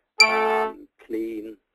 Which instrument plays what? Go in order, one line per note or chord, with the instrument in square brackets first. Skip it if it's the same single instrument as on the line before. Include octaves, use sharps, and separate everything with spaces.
[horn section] A3 A4 [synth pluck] D7